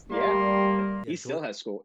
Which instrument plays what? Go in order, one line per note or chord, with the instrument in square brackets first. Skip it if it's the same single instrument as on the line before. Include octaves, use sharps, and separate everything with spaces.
[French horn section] G3 [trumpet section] A3 A#3 C6